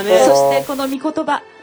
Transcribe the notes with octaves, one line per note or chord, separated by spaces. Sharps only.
F#3
C4
C#3